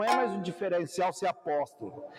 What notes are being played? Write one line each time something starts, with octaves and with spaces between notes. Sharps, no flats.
F4 F#5 G#5 C6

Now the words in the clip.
é mais um diferencial ser apóstolo.